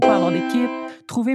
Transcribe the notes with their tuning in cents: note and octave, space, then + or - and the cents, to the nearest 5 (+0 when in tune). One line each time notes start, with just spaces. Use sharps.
C4 -10 E4 -25 G5 +0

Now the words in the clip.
pas avoir d'équipe, trouver